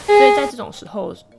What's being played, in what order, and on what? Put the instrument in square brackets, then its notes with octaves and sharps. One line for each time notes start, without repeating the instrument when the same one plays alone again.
[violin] G#4